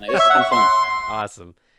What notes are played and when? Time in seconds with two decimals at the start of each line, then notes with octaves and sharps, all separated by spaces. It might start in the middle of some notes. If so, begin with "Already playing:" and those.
0.08 C#5
0.19 E5
0.30 F#5
0.41 C#6
0.52 C6